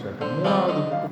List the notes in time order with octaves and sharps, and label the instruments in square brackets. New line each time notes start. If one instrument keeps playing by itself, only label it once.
[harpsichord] D3 [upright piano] C5
[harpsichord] F3 G#3 C4 [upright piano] D5
[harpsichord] D3 [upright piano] D#5
[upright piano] F5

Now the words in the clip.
சாப்டர் மூணாவது புக்கு